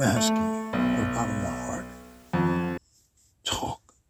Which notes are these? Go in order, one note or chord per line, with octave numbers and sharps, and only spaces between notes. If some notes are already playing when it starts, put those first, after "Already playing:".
A3
B1
F2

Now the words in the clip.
asking you from the bottom of my heart, talk